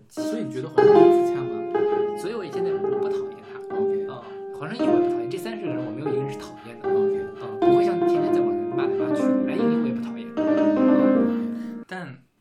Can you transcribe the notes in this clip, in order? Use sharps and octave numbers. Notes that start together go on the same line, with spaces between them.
D#4
G#4
G4
F4
G#4
G#4
G4
G4
G#4
G4
G4
D#4
F4
D#4
G#4
G4
F4
F4
D#4
F4
F4
G4
D#4
D4
C4
A#3
D#4
D4
D#4
C4
D4
C4
A#3